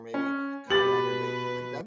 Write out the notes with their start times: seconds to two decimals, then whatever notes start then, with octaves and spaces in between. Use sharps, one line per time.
0.14 C#4
0.70 B2 G4 B4 A6 F#7